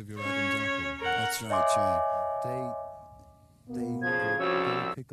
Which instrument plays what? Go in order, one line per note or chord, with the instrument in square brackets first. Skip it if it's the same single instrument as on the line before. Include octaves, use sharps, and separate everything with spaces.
[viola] C#4 C#5
A#4 F#5
[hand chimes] C#5 D#5 E5 G#5 C6 D6
[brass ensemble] B2 A#3 B3
[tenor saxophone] C#3 [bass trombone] F3 [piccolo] G#6
[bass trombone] C2 [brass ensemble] F3 F#4 [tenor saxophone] C#4 [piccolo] E6